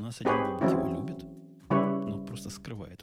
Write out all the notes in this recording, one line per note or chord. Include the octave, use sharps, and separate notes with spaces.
C4 D#4 G4 G#4 B4 C#5
E3 F#3 G#3 C4 C#4 E4
C#3 G3 E4 B4 C#5